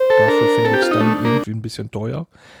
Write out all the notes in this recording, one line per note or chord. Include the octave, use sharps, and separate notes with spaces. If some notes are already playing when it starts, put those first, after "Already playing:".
Already playing: C5
A4
D4 A#4
C4 A4
G4
F4
D#4
A3 D4
A#3